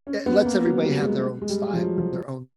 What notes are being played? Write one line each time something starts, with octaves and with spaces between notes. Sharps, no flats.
C#4
B3
A#3
F#3
G3
G#3
G#3
G3
F3
F#3
F3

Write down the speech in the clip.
lets everybody have their own style, their own.